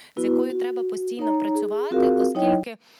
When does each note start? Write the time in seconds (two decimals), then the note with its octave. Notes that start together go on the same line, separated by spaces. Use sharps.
0.17 B3 E4 F#4 B4
0.50 F#4
1.19 D#4 C#5 A#5
1.55 G#4
1.91 C4 F4 F#4 G#4 A#4 F5
2.35 F#3 D#4 E4 C#5 D#5 G5